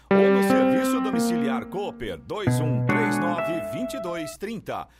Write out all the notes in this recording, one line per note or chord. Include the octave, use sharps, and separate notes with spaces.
G3
C4
A#3
B2
G#3 D4 F#4 G#4 A4 C#5
E5